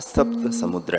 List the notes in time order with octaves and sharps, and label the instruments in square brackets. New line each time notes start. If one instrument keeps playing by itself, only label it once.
[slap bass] A#3